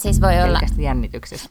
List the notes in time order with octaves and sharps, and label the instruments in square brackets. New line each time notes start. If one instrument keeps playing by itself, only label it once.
[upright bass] F1 C2